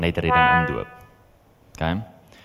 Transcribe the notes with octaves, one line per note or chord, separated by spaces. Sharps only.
B3